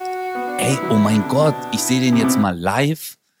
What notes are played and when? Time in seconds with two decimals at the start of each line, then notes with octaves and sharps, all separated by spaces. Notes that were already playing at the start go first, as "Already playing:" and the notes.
Already playing: F#4
0.35 B3
0.47 D4
0.59 D4
0.71 B3 E4
0.82 F#3
0.88 E3
1.06 D3 D4
1.24 C3
1.41 B2
1.77 E4
2.13 C3
2.20 B2
2.24 C3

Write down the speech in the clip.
ey, oh mein Gott, ich sehe den jetzt mal live